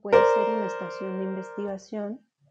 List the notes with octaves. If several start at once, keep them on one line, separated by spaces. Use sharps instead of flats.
A#4 C5 D5